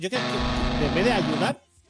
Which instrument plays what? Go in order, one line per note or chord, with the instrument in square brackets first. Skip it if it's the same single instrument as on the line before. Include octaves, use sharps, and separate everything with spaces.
[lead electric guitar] D2 B2